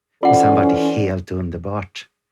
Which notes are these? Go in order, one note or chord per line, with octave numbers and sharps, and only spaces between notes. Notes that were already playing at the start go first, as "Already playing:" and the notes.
E3 C#4 F4 A4 C5 D5 F#5